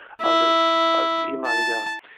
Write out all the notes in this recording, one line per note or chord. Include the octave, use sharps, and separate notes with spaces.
E4
A5